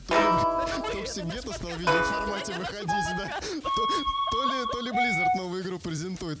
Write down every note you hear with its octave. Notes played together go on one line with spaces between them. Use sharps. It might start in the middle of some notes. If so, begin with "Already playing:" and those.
E3 G3 D#4 E4
C#3 E3 B4
G#5
C#6
F#5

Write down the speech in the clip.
То ли, Токсик где-то стал в видеоформате выходить, да. То, то ли, то ли Blizzard новую игру презентует.